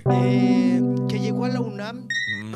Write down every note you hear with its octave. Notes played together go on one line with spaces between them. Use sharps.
C3 G3 B3
A#6 B6